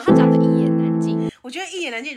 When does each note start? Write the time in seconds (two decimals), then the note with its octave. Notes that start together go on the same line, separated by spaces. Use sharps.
0.08 E3 A3 C4